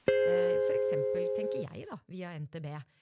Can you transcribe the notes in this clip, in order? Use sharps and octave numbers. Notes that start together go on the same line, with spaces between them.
G#4 C5